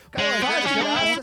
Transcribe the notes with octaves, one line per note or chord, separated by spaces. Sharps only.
G#3
B3
C#4
D4
E4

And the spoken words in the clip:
Cara, Pô, já- faz de já é um graça.